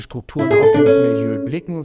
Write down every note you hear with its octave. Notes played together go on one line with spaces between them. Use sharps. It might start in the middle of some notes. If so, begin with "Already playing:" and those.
E4
G#4
A4
D4
C#4